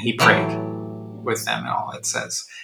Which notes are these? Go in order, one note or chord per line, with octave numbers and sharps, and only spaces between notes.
A2 E3 F#3 A3 G4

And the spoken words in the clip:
he prayed with them and all it says.